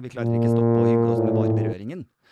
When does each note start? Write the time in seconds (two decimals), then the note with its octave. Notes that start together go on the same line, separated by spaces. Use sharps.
0.16 A#2
1.15 A2